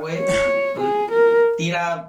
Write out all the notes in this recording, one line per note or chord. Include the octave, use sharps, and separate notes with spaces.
C#5
G#4
A#4